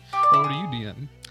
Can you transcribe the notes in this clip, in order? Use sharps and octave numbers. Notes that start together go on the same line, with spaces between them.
G4
D5
E4
G#4